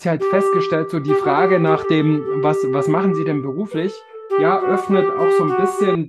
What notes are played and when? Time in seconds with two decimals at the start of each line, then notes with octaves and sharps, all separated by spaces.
0.19 G4
1.08 G4
1.23 F#4
1.37 G4
1.66 G4
1.75 A4
1.84 G4
1.96 A4
2.25 G4
3.71 B4
3.75 A4
4.30 G4
4.59 F#4
4.88 G4
5.19 G4
5.48 F#4
5.77 G4